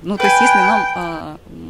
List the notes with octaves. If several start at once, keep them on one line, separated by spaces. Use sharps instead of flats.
B4 G5 G#5